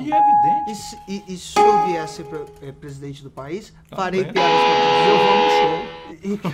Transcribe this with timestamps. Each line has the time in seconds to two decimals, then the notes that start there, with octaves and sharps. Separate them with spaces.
0.12 G#5
1.56 G#4
4.37 G#4 B4